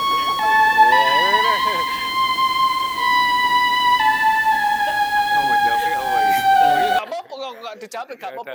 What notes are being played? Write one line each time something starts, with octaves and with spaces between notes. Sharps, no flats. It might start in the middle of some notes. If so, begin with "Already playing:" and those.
Already playing: C#6
A5
B5
C6
C6
B5
B5
A5
G#5
G5
F#5